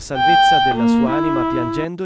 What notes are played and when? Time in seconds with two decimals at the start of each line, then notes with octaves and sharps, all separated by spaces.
0.18 G5
0.75 A#3
1.10 E4